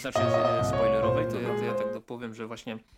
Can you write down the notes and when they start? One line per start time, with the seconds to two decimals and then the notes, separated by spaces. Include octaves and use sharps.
0.15 A#2 D#5
0.25 C#5
0.34 D#5
0.45 D#5
0.59 C2
0.73 C#5
1.02 A#2 C5
1.46 G#3 G#4
1.68 C5